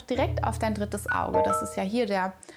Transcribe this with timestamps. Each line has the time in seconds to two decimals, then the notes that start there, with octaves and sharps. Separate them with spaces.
0.15 E2 A#2
1.08 F#6
1.34 A#4 D#5 A5
1.50 E6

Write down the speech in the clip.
direkt auf dein drittes Auge. Das ist ja hier der